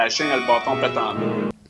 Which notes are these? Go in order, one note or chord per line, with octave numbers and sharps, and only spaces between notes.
D#5 E5 F#5 C#6 D6
B2 G#4 E5
A#2 D#3 F3 G#3 A3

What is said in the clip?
a le bâton pète en deux. là.